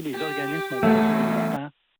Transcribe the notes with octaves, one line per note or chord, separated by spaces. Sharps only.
G4
E2 A3 C#4 F#5